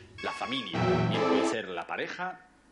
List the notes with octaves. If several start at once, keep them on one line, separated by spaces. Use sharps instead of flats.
C#6 G#6 E7
E2 A#2 F#3 E5 G5
C4 E4 G#4 A4 D5